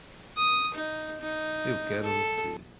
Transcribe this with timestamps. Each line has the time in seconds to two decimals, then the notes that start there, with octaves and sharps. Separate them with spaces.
0.37 D#6
0.74 D#4
1.21 D#4
2.02 A4